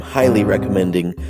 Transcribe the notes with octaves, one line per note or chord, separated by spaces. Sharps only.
G#2 B2 G3 C4 D#4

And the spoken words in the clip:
highly recommending